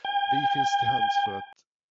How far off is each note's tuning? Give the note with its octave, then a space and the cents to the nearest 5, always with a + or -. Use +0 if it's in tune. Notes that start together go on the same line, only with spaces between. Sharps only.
G5 +40